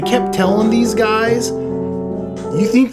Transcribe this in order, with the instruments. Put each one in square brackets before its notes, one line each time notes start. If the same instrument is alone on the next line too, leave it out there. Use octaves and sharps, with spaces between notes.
[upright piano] G3 F#4
F2 G#4
A3 A4
C3
F#2
G#3
A4
A3 A#4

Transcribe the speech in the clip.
kept telling these guys, you think